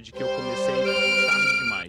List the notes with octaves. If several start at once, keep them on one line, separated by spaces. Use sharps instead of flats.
G3 C5
F6 D7